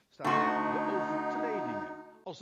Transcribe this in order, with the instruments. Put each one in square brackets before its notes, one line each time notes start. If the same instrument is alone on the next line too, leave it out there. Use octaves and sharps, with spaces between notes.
[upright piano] D2 C6 C#6 [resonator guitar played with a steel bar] A3 F#4 [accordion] D#4